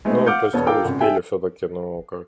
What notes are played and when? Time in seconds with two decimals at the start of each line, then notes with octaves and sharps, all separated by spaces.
0.05 G#3 A3 B3 C4 D#4
0.26 F5 F#5 D6 F6 G6 C#7
0.53 E1 B3 C#5 A5
0.66 F4 A4 A#4 F5 G5 D6
0.84 G#1 C#3
1.00 G4 A4 E5 G5 G#5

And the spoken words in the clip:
Ну, то есть вы успели все-таки, ну,